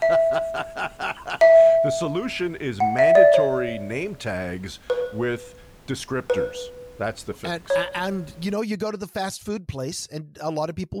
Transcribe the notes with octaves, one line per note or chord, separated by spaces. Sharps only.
E5
E5
F#5
E5
D5
C#5
B4
B4
C#5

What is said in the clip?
the solution is mandatory name tags with descriptors. That's the and fix. and you know you go to the fast food place and a lot of people